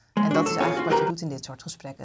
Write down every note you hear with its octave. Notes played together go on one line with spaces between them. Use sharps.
G#3
D4 F#4
A4
C#4 F4 G#4 F5
F4 F#4
F#3 G4 A#4 B4 F5 A#5